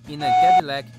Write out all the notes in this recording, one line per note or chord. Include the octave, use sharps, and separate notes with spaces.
F#5